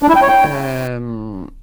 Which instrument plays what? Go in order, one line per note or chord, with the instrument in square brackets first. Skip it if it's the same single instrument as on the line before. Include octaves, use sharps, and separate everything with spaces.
[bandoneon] D4
E4
G5
C#5
G5